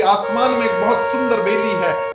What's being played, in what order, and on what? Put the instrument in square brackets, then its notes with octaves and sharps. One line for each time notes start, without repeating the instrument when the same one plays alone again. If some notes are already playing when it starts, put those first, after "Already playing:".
[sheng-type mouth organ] A#4 C#5